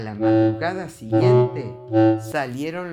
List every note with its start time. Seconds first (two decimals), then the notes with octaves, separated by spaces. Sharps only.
0.18 A2
1.12 A2
1.22 B2
1.91 A2